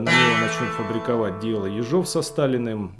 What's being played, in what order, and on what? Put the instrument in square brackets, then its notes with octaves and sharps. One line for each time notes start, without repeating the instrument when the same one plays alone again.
[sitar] E3 A3